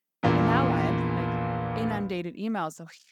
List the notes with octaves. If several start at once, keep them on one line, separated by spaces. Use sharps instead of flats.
A#1 E2 A#2 A#3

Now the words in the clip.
And now it's like inundated emails. So